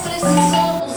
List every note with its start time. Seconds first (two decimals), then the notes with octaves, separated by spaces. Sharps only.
0.23 F3 B3 D4
0.37 A5
0.53 A5